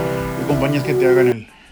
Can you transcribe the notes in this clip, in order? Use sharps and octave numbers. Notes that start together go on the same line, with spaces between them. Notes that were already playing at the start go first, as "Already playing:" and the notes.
Already playing: C2 C3 E3 G3
E4
F#4